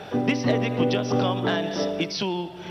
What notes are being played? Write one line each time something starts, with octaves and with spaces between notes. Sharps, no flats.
B2 B3 D4 G4 B4
B2 B3 D4 G4 B4
B2 B3 D4 G4 B4
B2 B3 D4 G4 B4
G3 D4 A4 E5
G3 D4 A4 E5